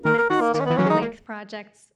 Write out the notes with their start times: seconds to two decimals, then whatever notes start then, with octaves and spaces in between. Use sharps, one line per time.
0.05 D#3 A#4
0.18 A#4
0.30 D#3 F#4
0.41 A#3
0.54 D#3 A#3
0.60 C#4
0.66 B3
0.70 E3
0.77 F#3 C#4
0.86 G#3
0.90 D#4
1.01 A#3